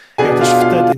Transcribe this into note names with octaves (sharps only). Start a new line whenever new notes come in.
B2 B3 D4 G#4 G#5
F4 F5
F4 F5